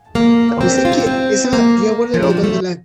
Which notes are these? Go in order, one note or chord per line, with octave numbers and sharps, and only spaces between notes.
A#3
C4
G4
F4
D#4
D4
C4
A#3
F3
D4
C4
A#3
A3